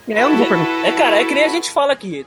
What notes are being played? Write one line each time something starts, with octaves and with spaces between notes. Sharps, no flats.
E4 F#4 A4 B4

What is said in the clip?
É, eu não vou perguntar. É, cara, é que nem a gente fala aqui.